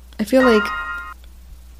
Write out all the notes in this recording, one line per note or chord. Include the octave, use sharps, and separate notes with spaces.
C6 D#6 F6 A#6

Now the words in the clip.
I feel like,